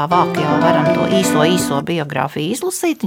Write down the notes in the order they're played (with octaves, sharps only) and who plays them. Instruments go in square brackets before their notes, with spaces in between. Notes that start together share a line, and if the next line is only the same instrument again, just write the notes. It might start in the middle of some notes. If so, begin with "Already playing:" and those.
[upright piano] F3 [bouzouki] G4
[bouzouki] F4
[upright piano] B3 D4
[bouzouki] E4
[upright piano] F3 [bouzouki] D4
[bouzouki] A3
[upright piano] B3 D4